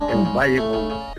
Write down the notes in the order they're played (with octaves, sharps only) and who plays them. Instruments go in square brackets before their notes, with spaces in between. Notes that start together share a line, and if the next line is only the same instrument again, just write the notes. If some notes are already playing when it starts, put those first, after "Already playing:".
Already playing: [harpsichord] G#3 [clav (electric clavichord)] D4
[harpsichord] C#3
C#3
C#3
A3
C#3
C#3